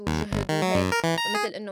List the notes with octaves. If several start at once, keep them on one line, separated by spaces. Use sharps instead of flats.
D#2
G1
D#3
F#3
F#2
A#4
E3
A#5
G#4